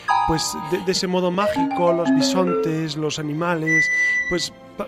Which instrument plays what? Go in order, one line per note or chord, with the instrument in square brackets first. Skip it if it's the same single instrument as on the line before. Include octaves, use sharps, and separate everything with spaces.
[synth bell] G5 G#5 A#5 B5 D#6 G#6
[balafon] D#5
C#4
G5
E5
C4
C#5
C5
A4
[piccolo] B6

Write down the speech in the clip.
pues, de, ese modo mágico, los bisontes, los animales, pues,